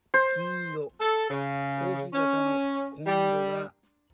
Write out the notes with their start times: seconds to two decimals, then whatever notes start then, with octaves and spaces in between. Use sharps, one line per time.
0.14 C5
1.00 A4
1.29 C#3
2.13 C#4
3.06 G3